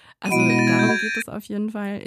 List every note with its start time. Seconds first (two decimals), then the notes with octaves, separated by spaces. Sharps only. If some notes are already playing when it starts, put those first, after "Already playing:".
0.25 D#7
0.32 B2 G#3 B3 E4 D7
0.40 D#7
0.50 A#6
0.59 A6
0.67 G#6
0.79 G6
0.90 G#6